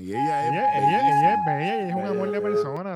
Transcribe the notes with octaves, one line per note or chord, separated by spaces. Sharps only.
G#5
G5
G#4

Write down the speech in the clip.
Y ella es Ella, ella, ella es bella y ella es un Bella, amor de bella. persona.